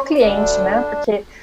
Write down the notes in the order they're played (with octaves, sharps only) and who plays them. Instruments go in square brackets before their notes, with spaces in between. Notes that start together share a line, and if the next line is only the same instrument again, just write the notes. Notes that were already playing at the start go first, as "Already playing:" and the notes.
[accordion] D2 D3 G3 D4